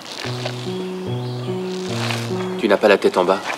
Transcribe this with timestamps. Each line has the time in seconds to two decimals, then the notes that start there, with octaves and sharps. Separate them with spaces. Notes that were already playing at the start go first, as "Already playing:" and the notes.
0.24 B2
0.66 F#3
1.07 B2
1.47 F#3
1.88 A#2
2.30 F#3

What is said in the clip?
Tu n'as pas la tête en bas.